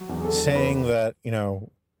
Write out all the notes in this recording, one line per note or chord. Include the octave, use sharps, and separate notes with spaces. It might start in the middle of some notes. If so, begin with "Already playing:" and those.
Already playing: F#3
E2
G#4
A4
D3
C#5
E2 B4